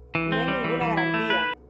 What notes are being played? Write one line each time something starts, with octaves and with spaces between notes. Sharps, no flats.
E3
C4
G3
E3
E3
E4
A3
B4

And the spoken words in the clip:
No hay ninguna garantía